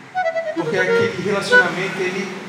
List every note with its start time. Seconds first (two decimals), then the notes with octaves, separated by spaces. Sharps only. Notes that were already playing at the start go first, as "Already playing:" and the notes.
0.15 F#5
0.24 E5
0.34 E5
0.45 D#5
0.56 E4
0.65 A#4
0.76 B4
0.87 A#4
1.50 B4